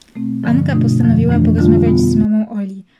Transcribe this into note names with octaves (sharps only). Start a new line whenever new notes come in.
B2 A3 C4
G2 D3 F3
B2 A3 D4 F4
F2 D3 F3
F2 E3 A3 D4
F2 D3 G3 D4 F4
B2 G3 B3 F4